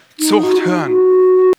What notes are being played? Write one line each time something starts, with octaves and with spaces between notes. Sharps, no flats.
D#4
F#4
D#4
F#4